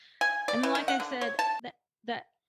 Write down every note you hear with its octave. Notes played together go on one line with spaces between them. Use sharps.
G#5
D5
E3
D#3
F#5
D3
C#5
A5